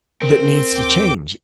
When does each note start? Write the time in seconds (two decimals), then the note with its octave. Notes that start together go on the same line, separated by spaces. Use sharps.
0.22 C4 A#4
0.73 D#2 G5 D6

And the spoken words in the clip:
that needs to change.